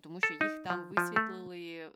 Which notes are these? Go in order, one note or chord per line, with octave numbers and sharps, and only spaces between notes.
A4
D#4
F3
F3
A3